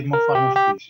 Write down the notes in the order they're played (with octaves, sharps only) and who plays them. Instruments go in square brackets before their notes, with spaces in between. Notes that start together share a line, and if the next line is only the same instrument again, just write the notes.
[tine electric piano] A#4
G4
G4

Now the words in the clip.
de uma forma feliz.